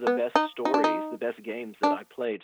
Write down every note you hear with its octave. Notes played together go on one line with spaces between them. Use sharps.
B3
D#4
D#4
D4
D#4
D4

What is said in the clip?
the best stories, the best games that I played,